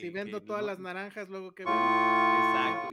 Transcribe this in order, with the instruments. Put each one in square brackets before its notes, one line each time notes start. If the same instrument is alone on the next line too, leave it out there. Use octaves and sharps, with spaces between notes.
[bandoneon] A2 F4 C#6